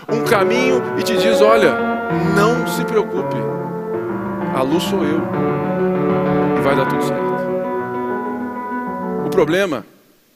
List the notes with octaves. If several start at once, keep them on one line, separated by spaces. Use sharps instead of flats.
D3
B2
F#3
A3
B2
B2
F#3
C#4
C#4
A#3
A#3
A#3
A#3
E2
A#3
A#3
F3
A3
A3
A3
C#3
A3
F3
A3
A3
A#2
C2
C2
F3
F3
C2
C2
A#2
F#2
D3
F#2
F#3
F#3
D3
F#2
D3
D3
D2
B3
D3
F#3
B3
F#3
F#3
B3
B2
B3
G#3
G#3
B3
B3
B3
F#2
A3
D3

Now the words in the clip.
um caminho e te diz: olha, não se preocupe, a luz sou eu e vai dar tudo certo. O problema